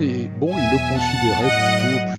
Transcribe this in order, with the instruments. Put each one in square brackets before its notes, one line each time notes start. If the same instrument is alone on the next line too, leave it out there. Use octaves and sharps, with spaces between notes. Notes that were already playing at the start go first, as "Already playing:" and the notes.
Already playing: [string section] G#2 D#3 F#3
E2 B2 F#3 E5 G#5
F#5 A5
A2 F#3 D#5 F#5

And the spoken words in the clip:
Et bon, il le considérait plutôt,